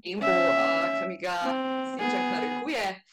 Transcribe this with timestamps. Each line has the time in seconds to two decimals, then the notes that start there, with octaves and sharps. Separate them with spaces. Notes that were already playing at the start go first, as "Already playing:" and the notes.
0.19 C#4 E5
1.42 C4
2.00 B3 G#4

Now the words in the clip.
tempu, uh, ki mi ga sinčak narekuje.